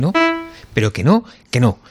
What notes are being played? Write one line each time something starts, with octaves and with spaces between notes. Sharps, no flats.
E4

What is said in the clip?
no, pero que no, que no.